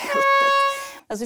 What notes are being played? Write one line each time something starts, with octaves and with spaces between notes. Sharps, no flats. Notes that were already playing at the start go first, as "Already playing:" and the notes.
C#5